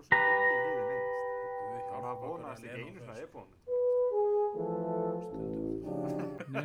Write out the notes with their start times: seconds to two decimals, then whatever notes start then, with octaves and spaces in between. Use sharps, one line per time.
0.12 G4 B4 A#5
3.68 B4
4.12 G#4
4.55 E3 F3 A3 A4
5.32 A1
5.83 C#3 F3 F#3 D4 D#4 G4